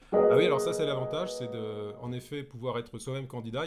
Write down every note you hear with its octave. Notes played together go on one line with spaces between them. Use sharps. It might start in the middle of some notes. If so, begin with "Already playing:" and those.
F#3 A#3 G#4 A#4 B4 D#5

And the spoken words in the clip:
Ah oui, alors ça c'est l'avantage, c'est de, en effet, pouvoir être soi-même candidat.